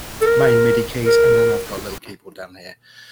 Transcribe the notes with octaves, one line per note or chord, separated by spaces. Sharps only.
A4
A#4
A#4